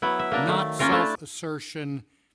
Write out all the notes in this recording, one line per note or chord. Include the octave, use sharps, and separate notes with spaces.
F#3 B3 E4
E5
A#3 D4 A#5
D#3 A3
A#3 C#4 F4 A#4 F5
A3 D4 E4 A5